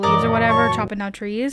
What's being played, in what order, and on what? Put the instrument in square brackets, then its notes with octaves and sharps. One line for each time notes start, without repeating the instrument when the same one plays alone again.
[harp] F#2 E3 [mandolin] A#4 D5 D#5
[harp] A#2
[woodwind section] C#5 A5 C#6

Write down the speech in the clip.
leaves or whatever, chopping down trees.